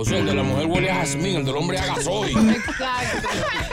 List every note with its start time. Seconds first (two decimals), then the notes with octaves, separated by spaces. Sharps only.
0.07 G2
0.74 C#3
2.36 A3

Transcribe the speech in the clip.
O sea, el de la mujer huele a jazmín, el del hombre a gasoil. Exacto.